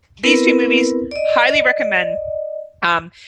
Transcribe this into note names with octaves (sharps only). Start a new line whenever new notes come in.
B3 C4 E4 A#4 B4
D5 D#5